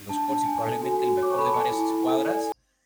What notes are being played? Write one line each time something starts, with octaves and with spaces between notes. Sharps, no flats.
D4 A5
D4 A5
D4 G#5
A4
F#4 G#5
F#4
C#5
D6
C#6
A4 B5
A5
A4 G#5
E4
E4
A4
D5 G#5